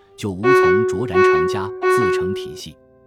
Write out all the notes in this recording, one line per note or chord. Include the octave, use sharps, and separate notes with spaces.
F#4
F#4
F#4